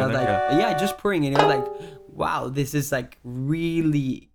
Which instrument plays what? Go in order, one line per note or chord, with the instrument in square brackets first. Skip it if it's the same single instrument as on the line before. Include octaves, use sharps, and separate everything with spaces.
[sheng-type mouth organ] F#4 D5
[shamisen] G3 G#4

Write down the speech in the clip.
I was in like, there, yeah, just pouring it. And it was like, wow, this is like really,